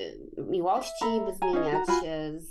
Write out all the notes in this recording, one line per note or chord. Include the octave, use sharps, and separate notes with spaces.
E5
A4 E5 A#5 B5
G#5 A#5
C#4 D#4 G#4 D#5
F#4 A#5
F4 F#4 G#5 B5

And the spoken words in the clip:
miłości, by zmieniać